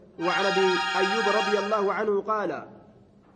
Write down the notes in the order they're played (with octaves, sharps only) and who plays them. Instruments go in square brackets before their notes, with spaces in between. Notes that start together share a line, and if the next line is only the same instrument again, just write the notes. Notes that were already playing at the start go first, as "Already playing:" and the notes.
[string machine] G5 A#5 D#6 F6 G#6